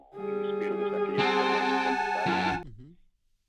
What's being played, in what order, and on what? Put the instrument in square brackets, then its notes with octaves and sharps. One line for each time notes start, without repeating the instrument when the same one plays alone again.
[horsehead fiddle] G3 G#4
[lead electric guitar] C4 [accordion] F#5 G#5 A5
[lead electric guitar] F#2 [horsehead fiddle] F4